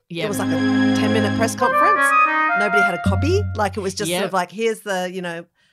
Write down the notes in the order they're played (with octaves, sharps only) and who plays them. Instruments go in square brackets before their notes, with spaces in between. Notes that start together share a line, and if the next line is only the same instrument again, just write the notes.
[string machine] G#2 C4 G#6
[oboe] C5
D5
C#4
D#6
D#4
F5
F5
[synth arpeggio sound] F#2